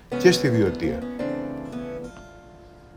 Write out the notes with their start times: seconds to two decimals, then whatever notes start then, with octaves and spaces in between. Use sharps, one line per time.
0.12 C3 E3 G#3 B3 C#4
0.66 B3
0.83 A#3 C4
1.01 B3 C#4
1.19 C#3 E3 A3 C4 D4
1.72 B3 C#4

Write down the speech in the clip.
και στη βιωτεία.